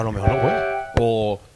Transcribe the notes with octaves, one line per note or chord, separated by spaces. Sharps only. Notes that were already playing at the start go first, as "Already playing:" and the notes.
G4 C#5 E5 F#5 G5